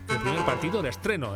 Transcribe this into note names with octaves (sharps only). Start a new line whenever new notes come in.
A3
G3
F3
E3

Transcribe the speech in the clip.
el primer partido, el estreno